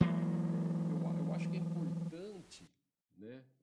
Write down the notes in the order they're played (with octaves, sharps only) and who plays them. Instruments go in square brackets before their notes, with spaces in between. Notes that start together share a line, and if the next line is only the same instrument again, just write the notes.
[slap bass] E3 F#3 G#3 A#3